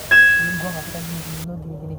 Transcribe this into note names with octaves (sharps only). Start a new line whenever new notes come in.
G#6 E7